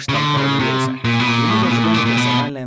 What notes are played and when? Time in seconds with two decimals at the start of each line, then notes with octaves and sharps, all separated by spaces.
0.09 C#3
0.14 D3
0.37 C#3
0.60 C3
1.04 A#2
1.20 B2
1.27 A#2
1.50 A2
1.63 B2
1.71 A#2
1.83 A2
1.94 A#2
2.06 A#2
2.17 B2